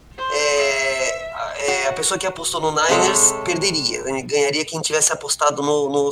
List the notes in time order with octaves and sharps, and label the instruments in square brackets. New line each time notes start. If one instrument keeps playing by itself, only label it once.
[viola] C5
E5
[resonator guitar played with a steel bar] F#4
C3 G#3 A4 C#5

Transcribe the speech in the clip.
é, é, a pessoa que apostou no Niners perderia, ganharia quem tivesse apostado no, no